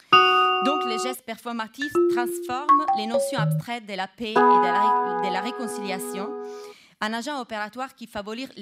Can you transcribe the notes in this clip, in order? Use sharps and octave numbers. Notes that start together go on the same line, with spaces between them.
F#4 D#6 F7
A6
F4
C#6
G5
C#5
D#3
B3 G#4